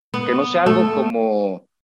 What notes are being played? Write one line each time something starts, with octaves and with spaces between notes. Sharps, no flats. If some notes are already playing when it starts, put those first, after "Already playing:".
B3
A3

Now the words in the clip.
que no sea algo como